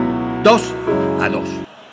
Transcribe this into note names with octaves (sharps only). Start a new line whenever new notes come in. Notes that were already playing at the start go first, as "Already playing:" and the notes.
Already playing: C#2 B2 F#3 B3 E4
F#2 C#3 G#3 E4